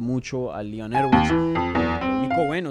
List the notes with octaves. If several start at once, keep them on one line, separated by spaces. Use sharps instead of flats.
G#5
D#2
E3
F2
E2
C4
F5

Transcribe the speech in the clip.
mucho a Leon Edwards. lo único bueno